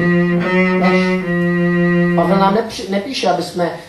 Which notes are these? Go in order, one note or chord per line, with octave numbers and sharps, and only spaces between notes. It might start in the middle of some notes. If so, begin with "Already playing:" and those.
Already playing: F3
F#3
F#3
F3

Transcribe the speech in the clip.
Lež. Pavel nám nepři, nepíše, aby jsme